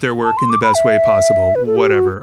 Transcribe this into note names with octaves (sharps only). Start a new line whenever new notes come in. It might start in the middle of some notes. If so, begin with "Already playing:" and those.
A5
C6
D6
B5
E5
B4
A4
G4
F#4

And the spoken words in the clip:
their work in the best way possible. Whatever.